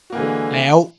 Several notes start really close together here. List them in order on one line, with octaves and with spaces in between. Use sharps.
F#4 A#3 E3 D3 G#3